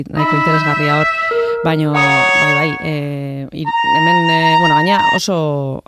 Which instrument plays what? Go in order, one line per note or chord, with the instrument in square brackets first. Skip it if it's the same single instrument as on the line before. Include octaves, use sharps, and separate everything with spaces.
[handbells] D#4 B5 [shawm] E5
[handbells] G6
A#4
[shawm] C#5 [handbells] F#5 A#5 D#6
[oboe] A#5
A#5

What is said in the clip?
nahiko interesgarria hor, baino, bai, bai, e, hemen, e, bueno, gaina oso,